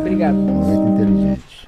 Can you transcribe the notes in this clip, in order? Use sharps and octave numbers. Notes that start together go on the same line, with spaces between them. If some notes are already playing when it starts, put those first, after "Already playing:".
Already playing: D#4
G3
G3
C4
D#4
G3
G3